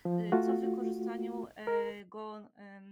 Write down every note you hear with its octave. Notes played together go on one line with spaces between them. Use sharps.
F3
A3 F4 F#4
A#4